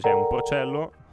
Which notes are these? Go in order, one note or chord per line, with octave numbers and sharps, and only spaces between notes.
A4 A#4 D5 F#5 G5 A#5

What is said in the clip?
Cioè un porcello?